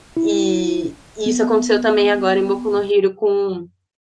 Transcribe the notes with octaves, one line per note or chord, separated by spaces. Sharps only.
E4
B3